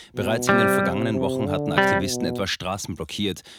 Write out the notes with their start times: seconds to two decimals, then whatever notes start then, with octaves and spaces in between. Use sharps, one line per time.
0.16 B2
0.48 C3 G3
0.82 C3
1.13 C3
1.46 D3
1.78 C3 G3
2.10 B2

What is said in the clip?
Bereits in den vergangenen Wochen hatten Aktivisten etwa Straßen blockiert,